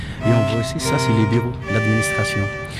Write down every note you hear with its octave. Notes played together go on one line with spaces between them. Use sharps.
C3 E5
C3 A#4
G4 D5